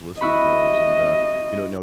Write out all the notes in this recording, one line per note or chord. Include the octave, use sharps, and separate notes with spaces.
E4 F#4 D#5 B5